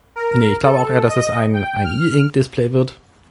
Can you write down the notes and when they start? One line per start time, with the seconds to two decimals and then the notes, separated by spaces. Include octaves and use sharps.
0.16 A#4
0.63 A4
1.09 D#5
1.54 G5
1.84 F6